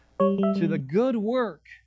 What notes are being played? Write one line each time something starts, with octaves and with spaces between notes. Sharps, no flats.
G3 C#5
G3 E5
G3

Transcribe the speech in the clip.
to the good work